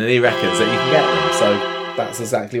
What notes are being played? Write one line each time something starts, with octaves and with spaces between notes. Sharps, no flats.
F3 G4 C5 E5 G#5 B5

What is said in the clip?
and he reckons that he can get them. So that's exactly